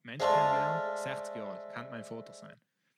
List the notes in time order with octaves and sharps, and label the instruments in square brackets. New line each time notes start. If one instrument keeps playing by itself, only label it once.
[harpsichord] G#3 A3 [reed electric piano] C5 D5 C6 [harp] F5 A5 F6